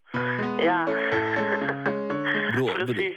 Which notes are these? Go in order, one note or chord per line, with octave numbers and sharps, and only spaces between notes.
B2 B4
G#3 B3
E3
A3 C#4
A2 A4
G#3 C#4 A4
C#3
G#3 C#4
D3 C#5
G#3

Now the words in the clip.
Ja, Precies,